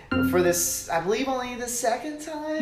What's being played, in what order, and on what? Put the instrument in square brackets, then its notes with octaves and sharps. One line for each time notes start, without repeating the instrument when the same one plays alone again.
[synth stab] F#2 C4 F6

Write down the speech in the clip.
for this, I believe only the second time.